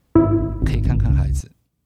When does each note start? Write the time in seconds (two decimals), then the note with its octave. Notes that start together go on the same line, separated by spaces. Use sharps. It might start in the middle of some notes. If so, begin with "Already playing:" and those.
0.15 G#1 E4
0.39 G#1
0.62 G#1
0.86 G#1
1.09 C#2